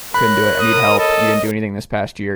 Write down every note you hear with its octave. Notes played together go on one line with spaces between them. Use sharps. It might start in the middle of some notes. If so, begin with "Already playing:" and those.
A#4 C#5 B5 F#6
D#6
A4 D#5